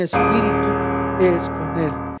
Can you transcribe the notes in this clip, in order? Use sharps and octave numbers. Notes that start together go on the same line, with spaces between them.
D#1 A1 G#4 F5 D#6 D7